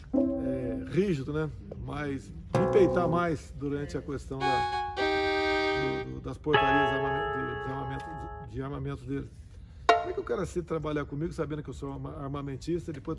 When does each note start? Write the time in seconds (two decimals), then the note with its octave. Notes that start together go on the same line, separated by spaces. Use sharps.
0.13 C4 E4 C#5
2.55 B1 C4
4.41 F#4 G#5
4.97 D#4 G4
6.54 G#4 A4 C#5 E5 G#5
9.89 A4 D#5 F5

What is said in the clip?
é, rígido, né? Mais, me peitar mais durante a questão da, do, do, das portarias de, de, armamento, de armamento dele. Como é que o cara se trabalhar comigo sabendo que eu sou armamentista e depois